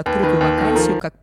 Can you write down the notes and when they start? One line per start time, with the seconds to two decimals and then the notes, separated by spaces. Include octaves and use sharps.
0.06 D#2 B4
0.23 D#3 B4
0.41 D#2
0.58 D#3
0.64 A4
0.75 F3 A#4